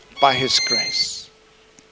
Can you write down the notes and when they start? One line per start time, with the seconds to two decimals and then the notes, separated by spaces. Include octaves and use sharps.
0.16 C#6
0.54 C7